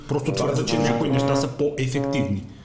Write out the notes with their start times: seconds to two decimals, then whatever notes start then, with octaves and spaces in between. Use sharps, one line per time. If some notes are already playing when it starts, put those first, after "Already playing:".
0.25 G2
0.67 A#2
1.10 C#3
1.94 C#3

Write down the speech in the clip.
Просто това е твърда, че някои неща са по-ефективни.